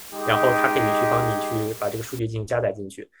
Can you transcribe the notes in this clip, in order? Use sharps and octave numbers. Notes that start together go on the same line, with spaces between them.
G#3 D#4 G4